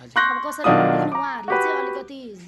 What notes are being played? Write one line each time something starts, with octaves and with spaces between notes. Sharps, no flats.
C6 C#6 F#6 G6 A#6
B1 D#3 F#3 D4 F4 D#6
A#5 D6
F#4 G4 B4